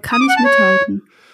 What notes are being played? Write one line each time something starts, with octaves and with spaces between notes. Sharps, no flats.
D#6
D6
F#5
A5
C#5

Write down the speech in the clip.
kann nicht mithalten.